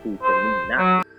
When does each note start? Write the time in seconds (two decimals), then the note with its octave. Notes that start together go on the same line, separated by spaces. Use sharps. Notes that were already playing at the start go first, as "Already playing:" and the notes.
0.23 C5
0.78 F#3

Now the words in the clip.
to for me not to